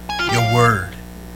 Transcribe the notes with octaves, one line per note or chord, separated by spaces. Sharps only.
G#5
F4
G4
F5